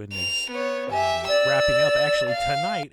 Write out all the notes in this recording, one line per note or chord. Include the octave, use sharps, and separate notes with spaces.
F7
B3 C#5
G4 E5 G#5
D5 E6
F5